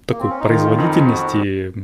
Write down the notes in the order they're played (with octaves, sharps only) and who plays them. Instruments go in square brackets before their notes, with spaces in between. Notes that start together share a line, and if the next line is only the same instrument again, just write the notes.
[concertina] A#3
C4
C#4
D#4
[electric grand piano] D#3 [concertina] F4
[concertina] F4
[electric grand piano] F2 [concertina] D#4
[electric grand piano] F2 [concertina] F#4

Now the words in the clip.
такой производительности,